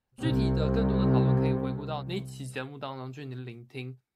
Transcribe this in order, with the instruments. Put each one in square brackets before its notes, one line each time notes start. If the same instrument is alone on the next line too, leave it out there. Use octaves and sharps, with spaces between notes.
[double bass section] C2 C3